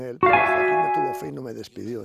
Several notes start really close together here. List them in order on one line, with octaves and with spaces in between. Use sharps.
F#4 F5 D5 G#5 E5